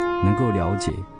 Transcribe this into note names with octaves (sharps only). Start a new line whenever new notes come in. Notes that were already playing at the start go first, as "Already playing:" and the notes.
Already playing: F4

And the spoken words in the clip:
能够了解，